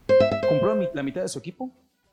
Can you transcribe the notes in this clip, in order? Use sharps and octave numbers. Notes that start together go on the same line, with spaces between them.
C5
E5
E5
C5